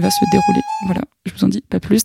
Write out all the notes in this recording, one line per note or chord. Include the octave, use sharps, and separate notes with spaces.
G#5
G#5
A5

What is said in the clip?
va se dérouler. Voilà, je vous en dis pas plus.